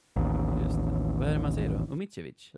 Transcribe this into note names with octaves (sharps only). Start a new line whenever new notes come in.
A1 D#2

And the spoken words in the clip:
Ja, just det. Vad är det man säger då? Umicevic?